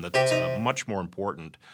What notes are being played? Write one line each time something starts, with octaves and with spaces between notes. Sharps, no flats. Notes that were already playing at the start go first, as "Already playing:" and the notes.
C3 G4
D#4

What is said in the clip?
That's uh, much more important